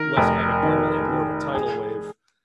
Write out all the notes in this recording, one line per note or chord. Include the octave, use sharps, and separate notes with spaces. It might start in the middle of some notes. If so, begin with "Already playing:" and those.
Already playing: D#3 A#4
F1
D#3
D#3
G#4